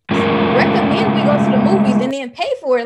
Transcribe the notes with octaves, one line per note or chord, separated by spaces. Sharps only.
G#3 A3 C#4 F4 A#4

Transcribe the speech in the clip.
Recommend we go to the movies and then pay for it.